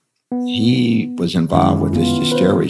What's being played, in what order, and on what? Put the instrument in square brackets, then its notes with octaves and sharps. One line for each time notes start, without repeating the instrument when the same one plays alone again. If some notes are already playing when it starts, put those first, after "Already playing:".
[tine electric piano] B3
[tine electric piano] F#2 G#3 [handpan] D#3 C#4 E4
[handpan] B3 F4
[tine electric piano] B4 C5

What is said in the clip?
he was involved with this distillery.